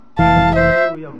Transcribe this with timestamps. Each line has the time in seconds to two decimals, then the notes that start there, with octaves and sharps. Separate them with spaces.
0.19 F1 E3 F5 A5
0.55 C5 E5